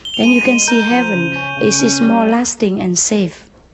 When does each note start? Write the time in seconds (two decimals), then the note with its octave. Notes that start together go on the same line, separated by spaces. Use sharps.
0.05 G7
0.14 F7
0.23 G#3 D#7
0.45 G#3
0.68 A#4 G6
0.91 F3
1.13 C#3
1.36 C#4
1.57 C#3
1.79 C#4
2.01 G3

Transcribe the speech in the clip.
Then you can see heaven is, is more lasting and safe.